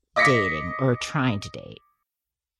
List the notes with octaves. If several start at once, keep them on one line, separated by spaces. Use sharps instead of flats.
D#5 D6 A#6 B6 C#7